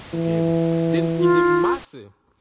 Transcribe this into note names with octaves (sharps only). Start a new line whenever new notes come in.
E3
F4